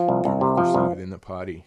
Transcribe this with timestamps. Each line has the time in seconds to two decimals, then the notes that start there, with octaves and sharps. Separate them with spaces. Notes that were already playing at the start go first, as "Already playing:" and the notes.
Already playing: F3
0.09 C2
0.25 C2
0.41 C3
0.57 F3
0.74 C2